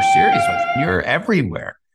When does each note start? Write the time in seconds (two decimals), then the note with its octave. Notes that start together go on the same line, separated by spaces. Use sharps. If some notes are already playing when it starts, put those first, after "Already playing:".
Already playing: G5
0.32 F5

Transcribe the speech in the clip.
series with. You're everywhere